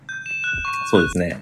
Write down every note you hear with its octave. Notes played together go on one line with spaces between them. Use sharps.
G6
E7
F#6
C#6
F#6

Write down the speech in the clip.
そうですね。